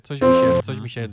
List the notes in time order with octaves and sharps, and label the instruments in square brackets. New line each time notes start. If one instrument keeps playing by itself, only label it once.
[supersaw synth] F2 [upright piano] C4